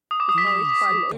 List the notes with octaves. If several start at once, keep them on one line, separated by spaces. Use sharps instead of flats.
D#6
D6
D#6
B6
D#6